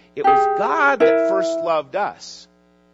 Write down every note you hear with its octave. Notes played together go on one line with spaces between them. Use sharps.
G4 G#4
E4 A#4 E5